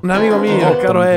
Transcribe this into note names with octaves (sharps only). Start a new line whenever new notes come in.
F3 G#3 C#4 D#4
C4 D4
D#3 F3 G3
B3 C5 D5 F#5